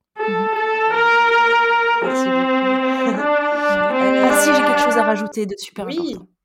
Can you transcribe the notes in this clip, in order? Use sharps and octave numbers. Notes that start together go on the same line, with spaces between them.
A4
A4
A#4
C4
D4
D4
C4
D4